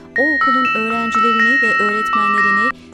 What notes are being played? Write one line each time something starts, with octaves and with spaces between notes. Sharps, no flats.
A#6
E6
E7
E6
E6
A#6
E7
E6
D6
A#6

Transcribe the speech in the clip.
o okulun öğrencilerini ve öğretmenlerini